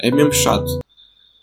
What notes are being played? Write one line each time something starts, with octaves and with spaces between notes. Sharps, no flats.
C#3 B4
E2
E2